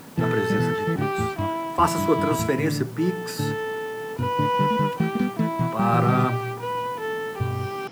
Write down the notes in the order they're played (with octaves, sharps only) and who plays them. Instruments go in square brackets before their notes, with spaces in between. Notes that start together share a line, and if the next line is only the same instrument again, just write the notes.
[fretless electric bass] B2 E3 [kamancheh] A4
[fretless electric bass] G3
B2 E3
E3
[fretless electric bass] A2 D3 [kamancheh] G4
[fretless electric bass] E2 A2
[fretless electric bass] G2 [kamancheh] E4
[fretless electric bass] E2 [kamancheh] E4
[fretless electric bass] G2
G2
B2
E2 A2
A2 D3
[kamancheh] A4
[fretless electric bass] A2 D3 [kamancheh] A4
[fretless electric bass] G2 B2 [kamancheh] B4
[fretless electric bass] A2 D3
D3 G3
A3
D3 G3
[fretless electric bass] E3 A3 [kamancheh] G4
[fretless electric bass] A3
G3 B3
[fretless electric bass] E3 A3 [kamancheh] E4
[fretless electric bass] B2 E3
[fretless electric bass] G3 [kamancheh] G4
[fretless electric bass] E3
D3 G3
[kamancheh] B4
A4
[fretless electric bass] G2 B2 [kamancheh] G4